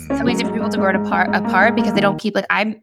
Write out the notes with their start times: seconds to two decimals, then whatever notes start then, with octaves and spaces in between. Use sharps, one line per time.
0.10 C#4
0.27 F#3
0.44 G#2
0.60 G#2
0.77 G#2
0.94 G#2
1.11 G#2
1.27 G#2
1.44 A#3
1.62 G#2
1.78 A#3
1.95 D#3